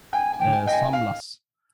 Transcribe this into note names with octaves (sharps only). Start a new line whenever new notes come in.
G5 G#5
G#5
G5
G#5
D#5 G5
G#5
F5